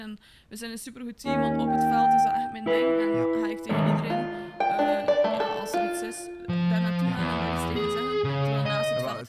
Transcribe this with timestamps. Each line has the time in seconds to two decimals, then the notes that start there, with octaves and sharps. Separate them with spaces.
1.26 D#2 C#4
1.68 G5
2.66 E4 B4
3.69 D#3 G#3 A3 D4 A#4 C#5
4.10 F4
4.60 G5
4.79 D4
5.08 D5
5.24 A3
5.40 A4
5.74 F4
6.49 F3
7.18 E2
7.76 G#4
8.24 C#3
8.66 D#5